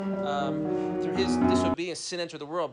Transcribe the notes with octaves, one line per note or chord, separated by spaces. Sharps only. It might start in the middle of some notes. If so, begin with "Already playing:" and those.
Already playing: G3
G3
D#3
F#3
F#3
E2
F#2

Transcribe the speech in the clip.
um, through his disobedience, sin entered the world.